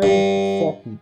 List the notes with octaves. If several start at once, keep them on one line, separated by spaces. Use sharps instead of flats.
G2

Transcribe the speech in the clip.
é o foco